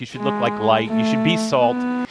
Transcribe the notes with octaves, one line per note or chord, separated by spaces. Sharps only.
G#3
A3
B3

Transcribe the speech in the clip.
You should look like light. You should be salt.